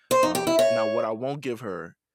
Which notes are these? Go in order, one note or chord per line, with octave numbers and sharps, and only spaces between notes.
C5
D#4
G4
E4
C#5